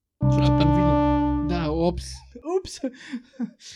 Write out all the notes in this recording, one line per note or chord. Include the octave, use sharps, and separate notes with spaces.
C2 D4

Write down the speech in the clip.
Защото са пингвини. Да, опс. Упс!